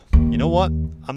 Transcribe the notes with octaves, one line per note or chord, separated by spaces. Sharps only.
D#2